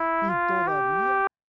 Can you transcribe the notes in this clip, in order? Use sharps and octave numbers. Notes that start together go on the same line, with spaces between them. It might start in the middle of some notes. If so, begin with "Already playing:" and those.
Already playing: E4
F4
G4